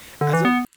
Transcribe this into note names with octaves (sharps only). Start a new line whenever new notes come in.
D3
E3
B3